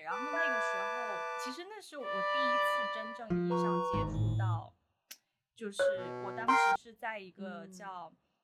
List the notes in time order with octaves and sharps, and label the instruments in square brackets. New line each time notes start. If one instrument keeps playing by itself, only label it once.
[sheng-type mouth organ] B4 A5 D6
[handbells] E5 B5 G#6
[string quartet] D5 B5
[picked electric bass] F3
[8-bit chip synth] B4 A#5 C#6
[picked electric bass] G1 D#2 G#2
[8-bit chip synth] A2
[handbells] C#5 F#6
[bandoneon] B2
[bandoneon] A#4 G5 [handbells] C6 F6 C7